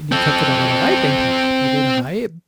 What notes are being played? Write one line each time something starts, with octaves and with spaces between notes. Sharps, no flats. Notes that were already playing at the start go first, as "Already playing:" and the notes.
C4 A4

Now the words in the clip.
in die Köpfe der Reederei denken. Die Reederei